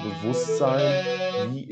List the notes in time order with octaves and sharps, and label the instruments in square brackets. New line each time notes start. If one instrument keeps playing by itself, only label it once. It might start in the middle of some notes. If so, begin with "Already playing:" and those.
Already playing: [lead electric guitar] E3
[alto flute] B4
A4
B4
[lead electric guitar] D3
[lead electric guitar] E3 [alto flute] D5
[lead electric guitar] F#3 [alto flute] C#5
[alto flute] B4
C#5
B4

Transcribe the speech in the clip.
bewusst sein, wie